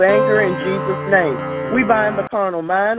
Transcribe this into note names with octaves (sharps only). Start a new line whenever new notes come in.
D3 C4 C5
F2
D3
F2
D3
F2
C3
D2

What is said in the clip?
anger in Jesus' name. We bind the carnal mind.